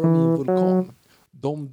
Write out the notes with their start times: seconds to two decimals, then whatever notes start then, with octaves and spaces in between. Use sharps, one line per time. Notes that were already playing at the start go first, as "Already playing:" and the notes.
0.04 E3
0.48 F#3